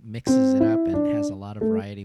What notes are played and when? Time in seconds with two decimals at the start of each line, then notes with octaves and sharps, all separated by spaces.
0.27 C4
0.60 E4
0.94 D4
1.61 A3